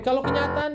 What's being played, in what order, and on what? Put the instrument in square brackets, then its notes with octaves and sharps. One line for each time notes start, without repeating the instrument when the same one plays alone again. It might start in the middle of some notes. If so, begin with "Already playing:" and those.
[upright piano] F1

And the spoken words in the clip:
kalau kenyataan